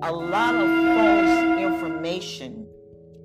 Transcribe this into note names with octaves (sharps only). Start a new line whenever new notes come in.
E4 F5